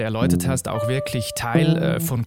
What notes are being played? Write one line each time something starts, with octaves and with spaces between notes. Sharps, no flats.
F2
D5
E3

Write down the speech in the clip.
erläutert hast, auch wirklich Teil äh, von